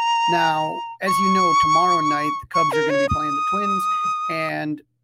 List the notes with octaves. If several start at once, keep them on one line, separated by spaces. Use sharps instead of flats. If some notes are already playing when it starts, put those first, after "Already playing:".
Already playing: A#5
C#6
C#6
A#4
C#5
D#6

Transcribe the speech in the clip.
Now, as you know, tomorrow night the Cubs are going to be playing the Twins, and